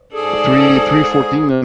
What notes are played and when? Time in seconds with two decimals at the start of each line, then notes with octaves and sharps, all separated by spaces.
0.14 G#2 G#4 A4 D5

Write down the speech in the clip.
3, 314,